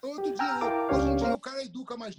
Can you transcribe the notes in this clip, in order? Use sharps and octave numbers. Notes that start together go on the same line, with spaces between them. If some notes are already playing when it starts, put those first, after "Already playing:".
G4
G5 G#5 A#5 E6 F6
E4 A#4 F5 G5 A5 D6
C#2 C#4 D4 G4 C#5 F5
A#3 A#4 C5 F5